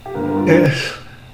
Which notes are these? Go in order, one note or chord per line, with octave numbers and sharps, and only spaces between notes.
G4
G2 D3 G3 A#3 A#4
A#4
F4
D4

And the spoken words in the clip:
Äh,